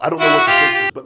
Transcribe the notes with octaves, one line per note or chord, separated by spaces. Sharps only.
E4 F#4
F#4
F4 G4
G4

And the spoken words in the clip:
I don't know what the fix is, but